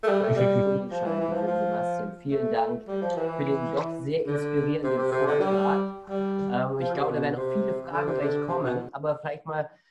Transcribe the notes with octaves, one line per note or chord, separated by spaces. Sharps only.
A3
G3
A3
G3
F3
E3
E3
F3
F3
A3
G3
F3
E3
D3
C3
C3
C3
D3
G3
G3
F3
C3
B2
C3
D3
C3
D3
C3
B2